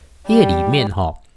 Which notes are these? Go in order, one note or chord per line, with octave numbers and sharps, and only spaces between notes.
G3